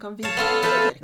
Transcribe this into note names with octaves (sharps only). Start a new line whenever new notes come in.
C#5 F5 A5
B3 F4 A4 F5
A4 B4 C5 E5 F5 A5